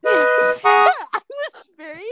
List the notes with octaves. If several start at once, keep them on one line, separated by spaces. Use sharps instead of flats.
B4 D#5
G#4 F#5 A#5 C#6 D#6